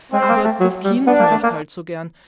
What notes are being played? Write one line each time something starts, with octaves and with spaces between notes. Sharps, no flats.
G#3 C4
A#3
A3
F#3
G3
B3 D4
A#3
A3
A#3